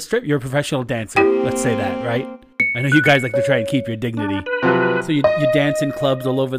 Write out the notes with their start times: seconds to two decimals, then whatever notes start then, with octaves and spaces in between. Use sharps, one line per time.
1.16 A#3 C4 E4 G4 G5
2.60 C#7
2.92 F#6
3.06 C#7
3.34 C#5
4.17 D4
4.46 B4
4.63 C3 F3 F#3
5.24 D#5